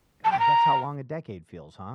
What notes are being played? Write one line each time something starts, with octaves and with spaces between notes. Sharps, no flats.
A5
G5
A#5